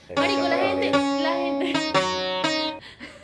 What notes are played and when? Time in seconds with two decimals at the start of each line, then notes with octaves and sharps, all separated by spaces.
0.17 C#4
0.93 C#4
1.74 D#4
1.94 F#3
2.44 D#4